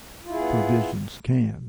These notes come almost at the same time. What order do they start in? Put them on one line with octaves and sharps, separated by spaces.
F4 E4 G#4 B3